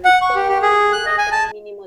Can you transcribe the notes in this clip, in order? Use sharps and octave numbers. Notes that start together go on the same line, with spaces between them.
F#5
C#6
G4
G4
G#4
F#6
D#5
G#5
A5